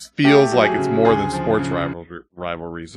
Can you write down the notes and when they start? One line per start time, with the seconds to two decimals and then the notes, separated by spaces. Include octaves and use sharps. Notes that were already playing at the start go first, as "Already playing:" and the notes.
0.24 A3 G4
0.52 F#3
0.64 G#4
0.78 C#3
1.05 D2 G#4
1.32 F3
1.59 C#3